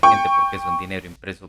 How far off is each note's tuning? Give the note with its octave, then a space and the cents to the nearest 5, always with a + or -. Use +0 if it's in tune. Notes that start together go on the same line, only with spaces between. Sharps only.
G5 +15 C#6 +0